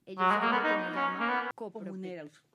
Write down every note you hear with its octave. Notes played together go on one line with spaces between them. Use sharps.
F#3
G#3
A#3
B3
D#4
C#4
A#3
B3